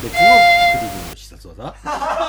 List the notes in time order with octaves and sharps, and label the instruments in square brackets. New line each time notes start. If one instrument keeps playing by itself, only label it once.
[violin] F5